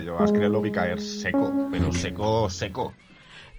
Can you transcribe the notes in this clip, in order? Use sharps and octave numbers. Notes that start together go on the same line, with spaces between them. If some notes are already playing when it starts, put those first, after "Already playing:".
G#3
C#4
F2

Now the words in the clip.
Yo a Askren lo vi caer seco, pero seco, seco.